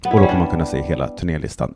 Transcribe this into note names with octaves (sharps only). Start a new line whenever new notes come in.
B3
E4
C#4
G3
D4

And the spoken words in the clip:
och då kommer man kunna se hela turnélistan.